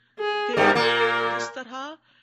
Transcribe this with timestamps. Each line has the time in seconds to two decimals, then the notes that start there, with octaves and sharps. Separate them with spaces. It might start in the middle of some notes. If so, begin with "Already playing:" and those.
0.20 G#4
0.57 G2 G3 A#4
0.75 A#2 A#3